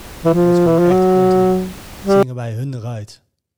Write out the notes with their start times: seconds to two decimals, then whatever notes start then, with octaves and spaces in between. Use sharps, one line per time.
0.25 E3
0.34 F3
0.67 E3
0.79 F3
0.91 F#3
2.05 G3